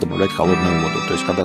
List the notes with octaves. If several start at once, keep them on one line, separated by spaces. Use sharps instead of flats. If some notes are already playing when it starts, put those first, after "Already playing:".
Already playing: D3 G3 A#3
C#6 D#6
E3 G3 B3 D4 D6 E6
G3 C4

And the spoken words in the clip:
добавлять холодную воду. То есть когда